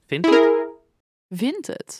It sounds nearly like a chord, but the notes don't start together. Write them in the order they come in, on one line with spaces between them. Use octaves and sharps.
E4 G#4 A#4